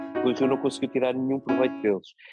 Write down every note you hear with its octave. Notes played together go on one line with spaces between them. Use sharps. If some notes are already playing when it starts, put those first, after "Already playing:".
Already playing: C#4 E4
D#4 F#4
C#4 E4
C#4 E4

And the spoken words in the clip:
o Rio não conseguiu tirar nenhum proveito deles.